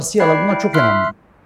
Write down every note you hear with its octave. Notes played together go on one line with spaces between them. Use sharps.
D5 G5 B5 F#6 G#6 C7
E4 G5
E5 C6 F6 F#6 B6 C7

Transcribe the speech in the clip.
SİHA'lar bunlar çok önemli.